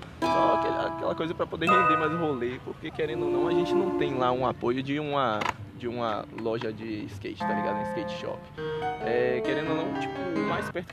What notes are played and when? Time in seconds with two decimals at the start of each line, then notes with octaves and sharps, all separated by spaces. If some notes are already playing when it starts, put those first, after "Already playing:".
0.22 E4 G#5 D6
1.67 B4 D#5 F5 D#6 E7
3.05 D4 F4
5.59 G2
7.40 F3 G#3
8.58 D#3
8.82 F#5
9.01 A3
9.16 A3
9.45 D#4
9.66 C#3
9.95 G4
10.15 C#4
10.36 G#3
10.48 F#1